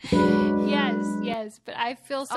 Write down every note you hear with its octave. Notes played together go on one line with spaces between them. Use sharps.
F#3 G#3 D4 B4